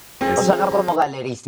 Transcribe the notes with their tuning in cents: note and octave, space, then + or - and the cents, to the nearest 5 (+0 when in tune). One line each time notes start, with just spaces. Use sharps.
C4 +35 G#4 +0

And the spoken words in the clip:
Es- O sea, no como galeristas.